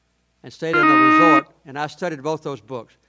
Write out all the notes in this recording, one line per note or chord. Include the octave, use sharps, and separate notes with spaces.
F4
D#4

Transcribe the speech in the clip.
and stayed in a resort, and I studied both those books.